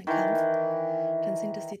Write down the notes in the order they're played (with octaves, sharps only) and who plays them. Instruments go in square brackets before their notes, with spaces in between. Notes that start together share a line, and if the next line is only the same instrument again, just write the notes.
[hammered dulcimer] D#3 E3